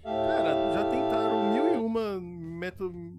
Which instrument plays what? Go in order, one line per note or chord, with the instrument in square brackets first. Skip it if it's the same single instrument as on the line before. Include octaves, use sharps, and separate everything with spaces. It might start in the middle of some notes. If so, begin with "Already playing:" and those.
[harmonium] A2 A3 G4 A4 E5 F5